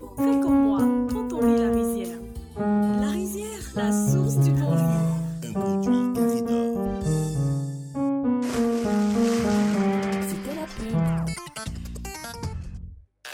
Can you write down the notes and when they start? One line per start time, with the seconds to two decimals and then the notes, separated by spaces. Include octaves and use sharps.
0.18 C#4
0.48 C#4
0.78 B3
1.07 B3
1.38 A#3
2.57 G#3
3.76 G#3
4.06 C#3
4.36 C#3
4.66 E3
5.55 G3
5.86 B3
6.15 A#3
6.45 A#3
6.75 G3
7.05 D#3
7.35 C#3
7.95 C#4
8.24 B3
8.54 A#3
8.84 G#3
9.14 A#3
9.44 G#3
9.74 G3
10.93 E3